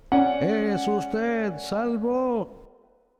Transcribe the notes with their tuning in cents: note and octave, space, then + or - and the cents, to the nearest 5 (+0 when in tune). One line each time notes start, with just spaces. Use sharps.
C#4 +0 D5 -10 F#5 +0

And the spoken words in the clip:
¿Es usted salvo?